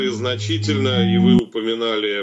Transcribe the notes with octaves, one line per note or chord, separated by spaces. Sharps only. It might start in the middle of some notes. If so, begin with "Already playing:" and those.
Already playing: G#3
G#2
G#2
G#3
F#3
A#3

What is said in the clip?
и значительно. И вы упоминали